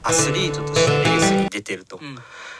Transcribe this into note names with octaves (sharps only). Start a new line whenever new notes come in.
E3
D3
E3
D3
E3
G3